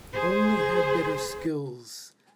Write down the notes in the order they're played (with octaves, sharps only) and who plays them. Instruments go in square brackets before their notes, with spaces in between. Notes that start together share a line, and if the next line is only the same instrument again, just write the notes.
[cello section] G#4 C5